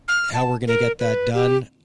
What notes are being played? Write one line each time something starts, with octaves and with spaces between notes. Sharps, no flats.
F6
A5
A#4
B4
G4